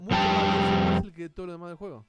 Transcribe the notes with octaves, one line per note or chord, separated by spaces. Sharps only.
F2 G3 G4 G#5 A5